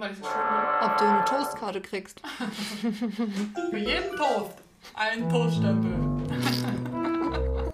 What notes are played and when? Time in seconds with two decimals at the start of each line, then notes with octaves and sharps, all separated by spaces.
0.23 G#1 D3 C#4 D4 A4
3.55 E4 F4 F5 G5
3.72 G#3
3.85 G#1 F4 A4 B4 E6
3.97 G4 E5 F5
4.11 D6 F#6
4.24 C#5 D#5 F5 G5 F6 B6
5.19 E3
5.55 A2
5.91 G1
6.28 B2
6.92 E4
7.31 C2